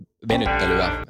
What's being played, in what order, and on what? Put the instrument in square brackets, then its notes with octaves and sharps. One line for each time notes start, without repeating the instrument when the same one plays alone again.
[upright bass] B1 [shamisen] C4 C#4
[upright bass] A#1 [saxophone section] D3 G3 [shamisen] G5
[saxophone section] D#2 D4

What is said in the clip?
venyttelyä